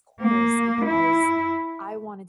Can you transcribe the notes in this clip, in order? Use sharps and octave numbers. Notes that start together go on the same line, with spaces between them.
A#3
E4